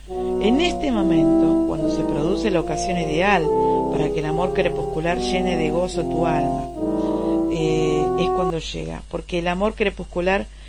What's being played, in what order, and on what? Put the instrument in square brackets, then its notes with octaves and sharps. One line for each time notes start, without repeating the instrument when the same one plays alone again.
[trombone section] B2 F#3 F#4
F4
B2 G3 E4
A2 E3 G3 D#4
E4
A#2 F3 F4
G4
C3 E3 G3 A4
G#4
C#3 F3 G4
G4
B2 G3 F#4
C3 F3 F4
A2 E3 G3 D#4
E4
C3 F3 F#4